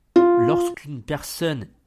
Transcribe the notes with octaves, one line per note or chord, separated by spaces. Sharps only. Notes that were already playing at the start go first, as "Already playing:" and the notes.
F4